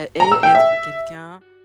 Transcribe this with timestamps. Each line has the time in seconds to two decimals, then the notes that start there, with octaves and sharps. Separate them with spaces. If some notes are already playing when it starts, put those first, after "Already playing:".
0.20 A#5
0.32 E6
0.43 G5
0.55 E5